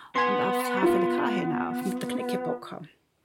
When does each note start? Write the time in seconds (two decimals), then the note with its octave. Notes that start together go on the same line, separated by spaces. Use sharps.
0.15 B3 G#5 C6
0.82 F4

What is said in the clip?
und aufs HVLK hinauf mit der Knickepocker.